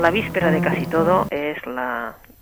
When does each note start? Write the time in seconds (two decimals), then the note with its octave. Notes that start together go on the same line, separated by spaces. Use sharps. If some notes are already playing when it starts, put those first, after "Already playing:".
Already playing: E1 E2 C3 E3
0.41 E1 E2 C3 E3 F3
0.95 D2 D3 G3 A3